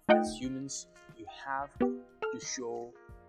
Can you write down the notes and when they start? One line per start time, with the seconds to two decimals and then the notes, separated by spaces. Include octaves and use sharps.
0.09 A3 D#4 F4 D#5 F#5 G5
1.81 B3 G4
2.22 A4 F6